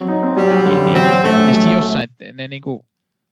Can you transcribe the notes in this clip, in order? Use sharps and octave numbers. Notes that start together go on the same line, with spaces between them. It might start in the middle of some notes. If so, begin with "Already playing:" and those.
Already playing: F#3 C4
D#4
C4
F#3 G3
F#3
D3
A1
F#3 C4
F#3
A#1 A3
A#1
F#3
F#3
A3